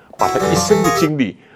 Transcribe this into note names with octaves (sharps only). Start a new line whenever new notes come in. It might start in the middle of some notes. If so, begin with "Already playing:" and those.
E4 F#4
F#2 D3 E3 G3
F3 D5
E3 A3
F4 G#4 A#4 C#6
G4 E5